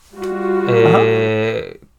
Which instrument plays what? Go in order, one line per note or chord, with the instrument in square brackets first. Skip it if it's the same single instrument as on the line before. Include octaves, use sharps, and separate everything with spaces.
[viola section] G3 F4 F#4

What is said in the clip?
Eh,